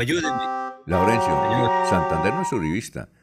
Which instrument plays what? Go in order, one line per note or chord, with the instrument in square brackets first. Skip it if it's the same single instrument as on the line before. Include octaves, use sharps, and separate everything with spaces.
[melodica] C4 G4
[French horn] F#3 [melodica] G4 [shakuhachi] A#5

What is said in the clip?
Ayúdenme. Laurencio, Señor. Santander no es uribista.